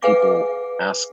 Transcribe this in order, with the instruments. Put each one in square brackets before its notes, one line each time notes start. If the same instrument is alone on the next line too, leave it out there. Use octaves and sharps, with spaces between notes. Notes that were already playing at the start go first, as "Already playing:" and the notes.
[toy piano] G#4 B4 F5 F#5 G#5 D6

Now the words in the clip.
people ask